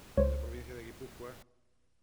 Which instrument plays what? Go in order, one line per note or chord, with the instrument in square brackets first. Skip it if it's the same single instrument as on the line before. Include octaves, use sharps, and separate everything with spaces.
[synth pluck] C#2 [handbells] C5 C#5